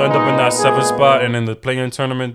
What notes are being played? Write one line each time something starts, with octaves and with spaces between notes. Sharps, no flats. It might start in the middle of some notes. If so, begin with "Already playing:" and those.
Already playing: A#2 G#3 B3
D#4
G#3 G#4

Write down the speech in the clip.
end up in that seventh spot and in the play-in tournament.